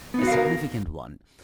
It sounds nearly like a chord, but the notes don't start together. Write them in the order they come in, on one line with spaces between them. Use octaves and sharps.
B3 D#4 F#4 F5 A#4